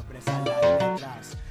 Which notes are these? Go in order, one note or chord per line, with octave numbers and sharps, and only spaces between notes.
C#3
D5
F2
F#3